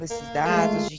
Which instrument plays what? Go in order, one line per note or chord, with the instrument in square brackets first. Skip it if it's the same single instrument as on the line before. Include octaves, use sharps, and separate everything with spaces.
[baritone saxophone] A#3
[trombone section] G#3 A3 [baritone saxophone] F4